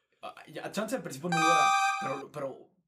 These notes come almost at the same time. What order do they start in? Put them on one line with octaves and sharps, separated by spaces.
G5 D#6 D6